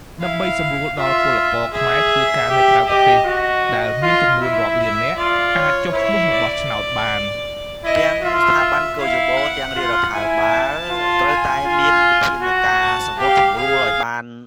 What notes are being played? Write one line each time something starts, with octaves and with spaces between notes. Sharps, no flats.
E4 F5
F4 E5
G#4 E5
G4
G4 D#5
F#4
D#5
F4
E4 E5
E5
F4 D5
C#5
E4 C#5
D5
E4 D#5
F4 E5
E4 F5
F#5
F4
E4 G#5
A5
F4
G#5
F4
F#4
A5
G4 F5
G#4 F5